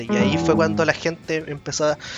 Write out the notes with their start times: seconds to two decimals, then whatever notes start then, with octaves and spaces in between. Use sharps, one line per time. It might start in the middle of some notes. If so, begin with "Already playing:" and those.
0.09 G#3
0.20 G2
0.31 E2
0.42 E2
0.53 G#2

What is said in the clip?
Y ahí fue cuando la gente empezó